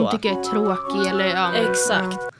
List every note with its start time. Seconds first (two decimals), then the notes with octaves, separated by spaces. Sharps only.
0.25 C#4 F#4 C#5 B5
0.44 E6
0.64 D6
0.83 C#4 F#4 C#5 C#6
0.98 F#6
1.13 E6
1.27 F#6
1.42 F#4 B4 G6
1.61 F#6
1.81 F#6
2.01 F#4 B4 F#6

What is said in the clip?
kommer tycka jag är tråkig eller ja, men, Exakt. Ja.